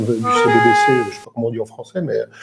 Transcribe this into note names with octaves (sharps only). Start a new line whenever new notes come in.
B3
A#4
G#4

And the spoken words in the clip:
du CBDC, je ne sais pas comment on dit en français, mais